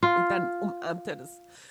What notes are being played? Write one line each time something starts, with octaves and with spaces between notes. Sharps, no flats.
F4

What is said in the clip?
Und dann umarmt er das.